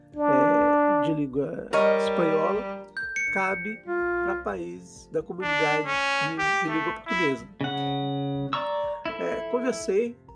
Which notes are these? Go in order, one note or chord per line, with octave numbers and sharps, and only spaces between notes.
D4
G3 A#4 C#5 D#5
G6
C#7
F4
D4
C#4
G4
A3
E4
C#3 F#5
D5 A#5 C#6 E6
E4 A4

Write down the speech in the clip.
é, de língua espanhola, cabe para países da comunidade de, de língua portuguesa. É, conversei